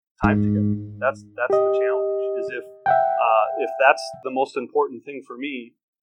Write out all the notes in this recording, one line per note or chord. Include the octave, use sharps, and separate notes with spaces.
G#2
G4 D#5
E5 F#5 G5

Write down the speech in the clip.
time together. That's that's the challenge. Is if uh, if that's the most important thing for me,